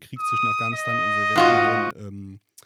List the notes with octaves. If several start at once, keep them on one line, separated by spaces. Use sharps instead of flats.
D#6
D#5
G#2 F4 F#4